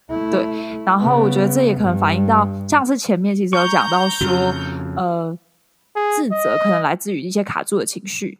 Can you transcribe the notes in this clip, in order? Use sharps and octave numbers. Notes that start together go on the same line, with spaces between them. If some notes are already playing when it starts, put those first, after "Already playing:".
A3 E4
C#3 B3
G2
A#5 C#6 G6
F2 C#3 F#4
G#4
D#5